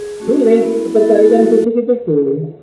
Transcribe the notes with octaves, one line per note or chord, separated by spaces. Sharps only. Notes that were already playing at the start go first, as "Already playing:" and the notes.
Already playing: G#4
A3 C#4 F#4
B3 E4
B3 E4 A4
G#4
F#4 A4
F#3 A3 E4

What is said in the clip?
Boleh, ketertarikan fisik itu boleh.